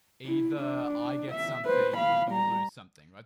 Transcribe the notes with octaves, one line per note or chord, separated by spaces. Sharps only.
E4
D4
E5
B4 C5
F5 B5
G3 A#5